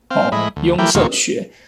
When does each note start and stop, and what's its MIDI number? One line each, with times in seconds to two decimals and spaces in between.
0.11 0.29 60
0.11 0.29 77
0.32 0.49 45
0.32 0.49 56
0.32 0.49 64
0.32 0.49 75
0.32 0.49 83
0.56 0.77 38
0.78 0.90 52
0.78 0.90 57
0.78 0.90 64
0.78 0.90 67
0.78 0.90 70
0.78 0.90 79
0.95 1.07 38
0.95 1.07 46
0.95 1.07 51
0.95 1.07 54
0.95 1.07 65
0.95 1.07 85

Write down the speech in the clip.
哦，《拥社学》。